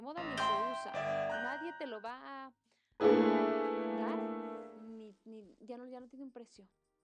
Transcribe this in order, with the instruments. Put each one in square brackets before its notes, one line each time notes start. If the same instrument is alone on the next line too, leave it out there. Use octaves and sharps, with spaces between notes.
[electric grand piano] A1
[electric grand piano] E5 [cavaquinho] G5 C6
[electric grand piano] G1 D5 E5
A#5 F#6 G6
[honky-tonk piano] A3 A#3 D4 E4 G#4 B4